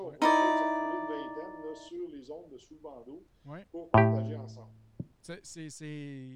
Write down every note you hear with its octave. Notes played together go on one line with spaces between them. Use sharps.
D#4 E4 D5
A2 G4